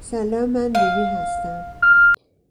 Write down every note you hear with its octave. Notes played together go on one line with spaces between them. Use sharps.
F5
F6